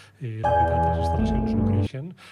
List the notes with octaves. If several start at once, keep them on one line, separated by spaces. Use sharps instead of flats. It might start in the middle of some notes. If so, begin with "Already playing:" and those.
E2 D5 G#5 G6
G#1 A3
G2